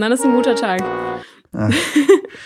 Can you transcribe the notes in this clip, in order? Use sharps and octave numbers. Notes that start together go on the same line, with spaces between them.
C#4 A#4
A#1 B3 F#4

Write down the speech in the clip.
Dann ist ein guter Tag. Ah.